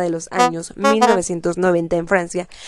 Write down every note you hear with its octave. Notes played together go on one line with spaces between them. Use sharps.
B3
C#4
B3
A#3